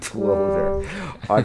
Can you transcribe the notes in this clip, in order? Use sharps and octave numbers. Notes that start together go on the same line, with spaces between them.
G3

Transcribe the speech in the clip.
Twitter on